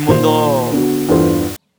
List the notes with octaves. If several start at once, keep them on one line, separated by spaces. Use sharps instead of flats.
A#2 D#3 C5
D3 B3 F#4
E2 G2 F4 A4 C5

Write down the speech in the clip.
mundo